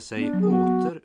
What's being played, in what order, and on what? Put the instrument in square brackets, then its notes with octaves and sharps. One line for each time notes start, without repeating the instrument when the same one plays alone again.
[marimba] B3 [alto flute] D4
[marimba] F#3
[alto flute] G#4
[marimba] B3 [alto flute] F#4
[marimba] B3